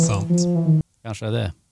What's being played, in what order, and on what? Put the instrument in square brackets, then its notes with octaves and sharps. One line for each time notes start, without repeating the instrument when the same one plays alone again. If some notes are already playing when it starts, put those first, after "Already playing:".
Already playing: [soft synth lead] E3
F3
E3
D#3